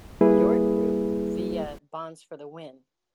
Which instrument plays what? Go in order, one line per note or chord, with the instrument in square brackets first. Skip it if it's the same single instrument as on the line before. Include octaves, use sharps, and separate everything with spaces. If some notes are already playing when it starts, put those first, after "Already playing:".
[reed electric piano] G3 A#3 E4 G#4 B4